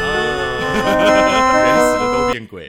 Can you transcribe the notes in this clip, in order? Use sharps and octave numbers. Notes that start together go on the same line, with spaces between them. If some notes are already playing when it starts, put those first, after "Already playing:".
Already playing: A4 D#6 F#6
F#4
A4
C4
D#4
C4 C6 E6
C4
D#4
B3
B3